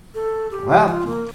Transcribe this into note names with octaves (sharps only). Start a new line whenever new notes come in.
A4
G4
F4
A#3